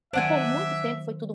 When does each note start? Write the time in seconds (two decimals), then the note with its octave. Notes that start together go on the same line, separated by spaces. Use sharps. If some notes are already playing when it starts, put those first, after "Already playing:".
0.13 D#3 F#3 D4 C5 E5 F#5 G#5